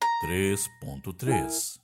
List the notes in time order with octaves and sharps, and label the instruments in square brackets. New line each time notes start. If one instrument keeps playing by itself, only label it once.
[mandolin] A#5
[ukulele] E4 A#4 G#5